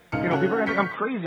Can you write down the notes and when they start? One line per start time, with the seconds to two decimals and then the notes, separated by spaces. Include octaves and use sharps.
0.12 C#2 D#4 F6 C#7
0.30 C#3 C#4 F#4 A4 F#6
0.66 C#6 F6 G6 B6 C#7